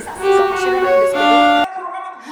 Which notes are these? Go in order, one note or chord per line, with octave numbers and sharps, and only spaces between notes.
F#4 G4
F#4
C#5
D4 F5